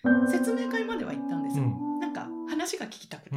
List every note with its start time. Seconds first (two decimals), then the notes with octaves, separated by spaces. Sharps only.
0.04 B3 C4 D5 G6
1.08 C#4
1.76 D4
2.25 E4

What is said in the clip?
説明会までは行ったんですよ。うん。なんか話が聞きたくて。